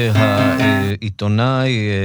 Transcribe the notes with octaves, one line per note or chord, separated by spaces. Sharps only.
C3
C3
C3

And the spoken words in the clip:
העיתונאי,